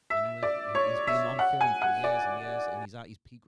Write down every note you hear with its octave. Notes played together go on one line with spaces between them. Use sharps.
E5
D5
C#5
E5
F#5
G#5
F#5
D5